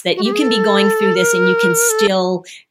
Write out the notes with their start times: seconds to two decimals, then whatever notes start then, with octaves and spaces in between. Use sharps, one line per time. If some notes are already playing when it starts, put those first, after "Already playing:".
0.16 F#4
0.24 G4
0.32 G#4
0.41 A4
1.15 A#4
1.90 A4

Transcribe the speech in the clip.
That you can be going through this and you can still